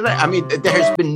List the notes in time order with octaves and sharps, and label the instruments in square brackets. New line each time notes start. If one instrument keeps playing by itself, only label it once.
[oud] C3
G3 D#4 C#5
[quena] E5